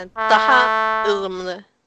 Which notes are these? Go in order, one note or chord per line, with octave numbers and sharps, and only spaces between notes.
A3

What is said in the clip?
daha ılımlı